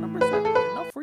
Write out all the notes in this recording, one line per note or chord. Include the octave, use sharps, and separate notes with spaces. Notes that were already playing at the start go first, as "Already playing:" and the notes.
Already playing: A2 E3
B4
G#4
A4
B4